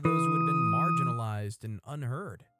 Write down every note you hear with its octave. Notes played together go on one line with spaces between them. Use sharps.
E3 D#6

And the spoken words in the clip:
those who had been marginalized and unheard.